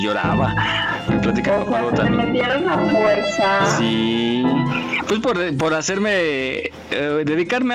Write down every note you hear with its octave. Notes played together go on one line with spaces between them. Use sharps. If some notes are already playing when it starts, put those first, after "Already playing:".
Already playing: A5
A1 G#2 E3
E5
F5
C2 C3 E3 G#5
C2 C3 E3 A3 D4 F5
F3 G#3 D4 E5
D3 F3 A3 F5
G#5
A5
B5
A5
G#5
G#5
A5
E3 B3 E4 A4 B5
B5
C6
E6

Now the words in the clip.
lloraba. Me platicaba O sea, también. metieron a fuerza. Sí, pues por, por hacerme, eh, dedicarme